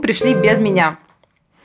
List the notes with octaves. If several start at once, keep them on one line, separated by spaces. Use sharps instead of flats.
D#3 F3 B3 A4 C5